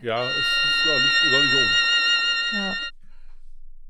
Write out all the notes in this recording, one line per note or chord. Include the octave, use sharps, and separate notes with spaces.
F6 A#6